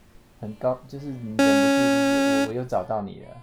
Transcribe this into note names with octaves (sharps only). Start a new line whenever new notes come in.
C#4